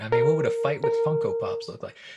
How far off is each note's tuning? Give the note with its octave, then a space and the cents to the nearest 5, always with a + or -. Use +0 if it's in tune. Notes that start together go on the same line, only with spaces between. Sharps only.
A#4 -15
A#4 -20